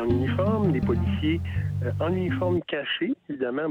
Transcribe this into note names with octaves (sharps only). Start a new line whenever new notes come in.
G2 D3 C4
A#3
G3
D#3
F2 C3 G3
F3
G3
G2 D3
G#2 C4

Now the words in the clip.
en uniforme, des policiers euh, en uniforme caché, évidemment.